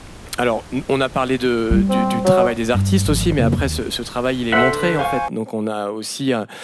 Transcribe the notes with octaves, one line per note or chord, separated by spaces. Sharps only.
G3
C4
F#3
G2
G#1 F3
F2 A#2 C#3 A#3
D#2
A4 C5 E5 F#5 E6
D3 B4
C5 F5 G#5 C#6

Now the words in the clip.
alors, on a parlé de, du, du, travail des artistes aussi, mais après, ce, ce, travail, il est montré, en fait. Donc, on a aussi